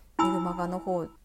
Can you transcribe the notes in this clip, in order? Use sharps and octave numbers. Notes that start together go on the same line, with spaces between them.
E4 G#5 B5 E6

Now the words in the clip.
メルマガの方